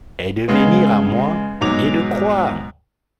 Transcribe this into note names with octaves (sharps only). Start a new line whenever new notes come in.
C#3 G#3 B3
G#2 B2 F#3 D6 F7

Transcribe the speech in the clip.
est de venir à moi et de croire.